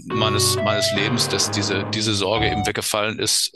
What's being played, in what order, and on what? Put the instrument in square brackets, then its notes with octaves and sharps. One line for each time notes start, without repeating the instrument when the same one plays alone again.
[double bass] G2 B2 [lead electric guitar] F#4
[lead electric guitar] E5
[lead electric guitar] D2 G4 [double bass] C#3
[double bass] G#2
[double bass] A1 D2 [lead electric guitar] F#5